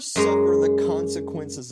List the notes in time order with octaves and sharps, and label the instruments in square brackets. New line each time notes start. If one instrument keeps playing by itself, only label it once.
[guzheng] F#2 G#3 A#5